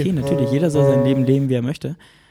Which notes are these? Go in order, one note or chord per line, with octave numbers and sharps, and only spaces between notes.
C#3
C#3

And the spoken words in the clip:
okay, natürlich. Jeder soll sein Leben leben, wie er möchte.